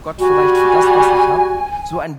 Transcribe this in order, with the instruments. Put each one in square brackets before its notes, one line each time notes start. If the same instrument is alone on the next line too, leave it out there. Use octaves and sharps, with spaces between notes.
[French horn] G3 [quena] F#4 [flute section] G#5